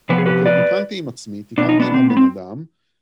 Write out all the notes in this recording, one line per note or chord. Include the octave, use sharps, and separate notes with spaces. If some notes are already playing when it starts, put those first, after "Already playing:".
C3 F3 B3 B4
G#4
G4 B4
B4 D5
B2 B3 D4
D#4
B3 D4
C4
B3
C4